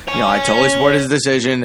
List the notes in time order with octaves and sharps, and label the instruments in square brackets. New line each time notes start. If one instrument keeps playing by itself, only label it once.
[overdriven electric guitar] C#5 G#5